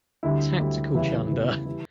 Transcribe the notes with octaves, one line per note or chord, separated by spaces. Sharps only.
D2 D3 G3 E4
D2 D3 G3
E2 C#3 E3 G3 E4
E2 C#3 E3 G3
E3 G3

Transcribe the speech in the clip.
tactical chunder,